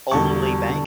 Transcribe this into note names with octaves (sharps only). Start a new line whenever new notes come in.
E1 E2 D3 G3 A5 C#6
D3